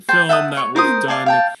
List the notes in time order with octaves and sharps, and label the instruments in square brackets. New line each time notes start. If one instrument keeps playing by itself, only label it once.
[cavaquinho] C5 G5 A5
E5 F#5 A5 D#6
C#5
A#4 C5 D#6
D5 F5 G#5 A5
F5 G5 A5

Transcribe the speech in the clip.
film that was done,